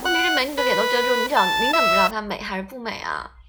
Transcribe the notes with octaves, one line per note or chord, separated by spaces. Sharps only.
F#5
B4
A5
E5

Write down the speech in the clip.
问题是美女的脸都遮住，你找你怎么知道她美还是不美啊？